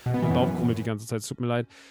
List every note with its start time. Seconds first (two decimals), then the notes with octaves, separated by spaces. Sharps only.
0.06 B2
0.14 B3
0.22 E3
0.30 F#2